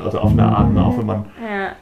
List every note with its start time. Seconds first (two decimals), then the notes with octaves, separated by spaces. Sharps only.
0.24 D#2 G#2
0.39 A2 F3
0.58 C#2 G#2 A#3 C4
0.73 A#1 F#2 A2 C4
0.88 B3